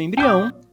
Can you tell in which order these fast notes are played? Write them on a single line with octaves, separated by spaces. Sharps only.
G5 G6 D6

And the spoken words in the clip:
embrião,